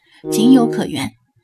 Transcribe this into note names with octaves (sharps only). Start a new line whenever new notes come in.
D#3 F#4